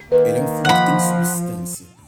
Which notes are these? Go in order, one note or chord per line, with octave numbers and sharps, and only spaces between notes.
D#3 A#3 B4
F3 F#5 B5